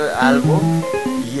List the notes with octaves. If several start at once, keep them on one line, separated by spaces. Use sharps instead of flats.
B3
D#3
E3
C5
G#4
C4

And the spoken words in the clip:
algo y